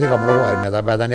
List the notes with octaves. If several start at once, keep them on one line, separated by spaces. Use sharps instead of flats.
B3 F4 A4 C5
B4 D5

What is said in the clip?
de gamle HR-medarbeiderne